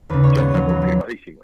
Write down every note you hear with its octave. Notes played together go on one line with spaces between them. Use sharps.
D#2 C#3 B4
C#5
B3
F#3
F#3
F#3